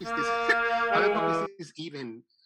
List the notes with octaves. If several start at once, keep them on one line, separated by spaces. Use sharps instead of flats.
A#3
G#3
E3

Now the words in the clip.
is this how the fuck is this even